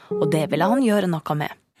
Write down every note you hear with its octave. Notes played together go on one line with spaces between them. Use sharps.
F#3 G#4
A3 C#4
C#5